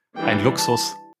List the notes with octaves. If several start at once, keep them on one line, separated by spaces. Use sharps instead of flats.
E3 G3 D4 G5
A5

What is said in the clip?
ein Luxus,